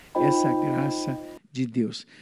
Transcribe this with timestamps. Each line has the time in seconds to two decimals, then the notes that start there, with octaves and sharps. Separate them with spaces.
0.15 D#4 F4 C5 D#5 G5 B5